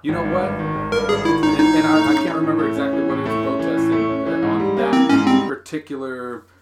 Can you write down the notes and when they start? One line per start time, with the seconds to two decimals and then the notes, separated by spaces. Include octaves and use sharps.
0.09 G#1
0.25 G2
0.42 G#1
0.59 D#3
0.75 G#1
0.92 G2 A#4
1.09 G#1 G#4
1.25 D#3 E4
1.43 G#1 D#4
1.59 E3 D#4
1.75 A2
1.92 A3
2.09 C#4
2.26 E3
2.43 A2
2.59 A3
2.75 C#4
2.93 E3
3.09 A2
3.26 A3
3.43 C#4
3.59 E3
3.77 A2
3.92 A3
4.09 C#4
4.26 E3
4.42 G#2
4.60 G3
4.77 A#3
4.93 E3 C4
5.09 G#2 C#4
5.26 G3 C4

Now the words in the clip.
you know what? And and I, I can't remember exactly what he was protesting uh, on that particular